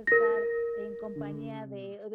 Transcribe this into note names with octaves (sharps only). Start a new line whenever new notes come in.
A#4 A#6